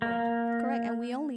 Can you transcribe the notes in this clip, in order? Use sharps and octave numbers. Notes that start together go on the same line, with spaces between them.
A#3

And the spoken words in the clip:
late. Correct. And we only